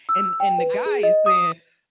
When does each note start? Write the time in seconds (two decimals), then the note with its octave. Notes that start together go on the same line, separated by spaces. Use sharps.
0.09 E6
0.40 G5
0.58 B4
0.86 G#4
1.03 D#5
1.26 D#6